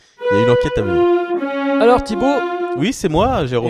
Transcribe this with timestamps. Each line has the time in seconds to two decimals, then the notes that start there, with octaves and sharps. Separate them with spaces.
0.20 B4
0.82 F4
1.39 C#4
2.11 F4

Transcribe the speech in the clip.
il y a une enquête à mener. Alors Thibaut, Oui, c'est moi, Jérôme.